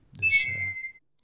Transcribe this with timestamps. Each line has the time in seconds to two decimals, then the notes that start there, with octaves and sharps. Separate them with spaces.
0.22 E7
0.30 C#7
0.39 C7